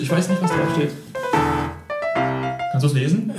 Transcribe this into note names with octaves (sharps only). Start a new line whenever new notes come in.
C5
C5
A4
A1 A2 E3 B4
C5
B4
E1 E2 D3 A4
D5
E5
C2 C3 G3 F5
F5
F5